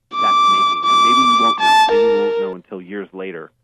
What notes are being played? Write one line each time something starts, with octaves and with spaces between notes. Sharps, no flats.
D6
D6
A5
A#4